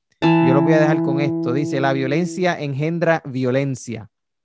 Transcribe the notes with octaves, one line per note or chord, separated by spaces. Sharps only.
E3 A5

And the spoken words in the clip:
Yo lo voy a dejar con esto. Dice, la violencia engendra violencia.